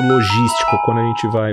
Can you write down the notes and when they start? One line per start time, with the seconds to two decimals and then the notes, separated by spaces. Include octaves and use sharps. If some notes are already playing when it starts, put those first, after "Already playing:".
Already playing: F#5
0.10 E6
0.30 A#5
0.49 E5 B5
0.68 G#5